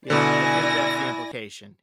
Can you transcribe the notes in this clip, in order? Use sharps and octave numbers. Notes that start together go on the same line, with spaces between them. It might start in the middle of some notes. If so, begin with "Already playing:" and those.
B2 D3 E4 D5 G#5 A#6